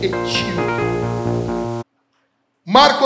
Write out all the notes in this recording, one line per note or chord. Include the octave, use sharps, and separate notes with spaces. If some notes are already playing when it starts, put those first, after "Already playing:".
Already playing: A#1
A#2 C5
A#1 C5
A#2 G#4
A#4
A#1 G#4
A#2
A#1
A#2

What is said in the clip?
etíope. Marco